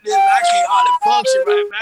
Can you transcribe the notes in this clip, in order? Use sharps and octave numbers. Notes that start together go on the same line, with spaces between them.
G5
F5
B5
G#5
C5
G#4